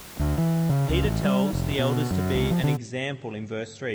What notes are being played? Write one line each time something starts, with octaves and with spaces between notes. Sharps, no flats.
D2
E3
C#3
C#2
A1
G3
F1
B2
F#2
C#2
F3
D3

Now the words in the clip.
Peter tells the elders to be an example in verse 3.